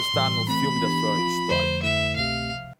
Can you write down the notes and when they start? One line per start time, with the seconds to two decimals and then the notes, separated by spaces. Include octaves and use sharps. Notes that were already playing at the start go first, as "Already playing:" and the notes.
Already playing: C6
0.14 A2 E3 G3
0.48 E3 A3 C4 B5
0.82 E3 B3 D4 G4
1.16 F3 C4 F4
1.49 F2 D3 F3 A3 C5
1.83 F2 D3 A3 E4 A4 E5
2.16 C2 B2 A3 C4 G4 F5
2.51 C3 F3